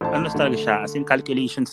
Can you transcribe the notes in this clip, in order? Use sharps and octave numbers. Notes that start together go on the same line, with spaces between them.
A1 C5 A5
D3 A3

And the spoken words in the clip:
ano talaga siya, as in calculations